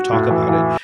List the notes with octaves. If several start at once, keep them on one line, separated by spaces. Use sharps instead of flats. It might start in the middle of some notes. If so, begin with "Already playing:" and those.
Already playing: F#4
A2
E3
E3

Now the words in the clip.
talk about it